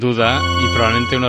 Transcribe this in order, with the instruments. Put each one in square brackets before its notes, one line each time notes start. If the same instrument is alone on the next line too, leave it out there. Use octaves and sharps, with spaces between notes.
[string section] F2 C#6 F#6